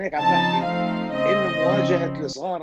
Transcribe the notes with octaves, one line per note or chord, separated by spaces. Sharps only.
C#3 F3 C4 D#4 A5
F3 A3 C4 D#4 F5
C#3 A3 C4 D#5
C#3 F3 C4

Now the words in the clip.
هيك عم بحكي إنه مواجهة الصغار